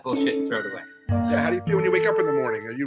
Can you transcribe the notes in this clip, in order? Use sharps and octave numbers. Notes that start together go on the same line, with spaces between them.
C#4 D#4 A4
F#6 A#6
G2 A#3 D5
E3 A4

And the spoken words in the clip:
bullshit and throw it away. Yeah, how do you feel when you wake up in the morning? Are you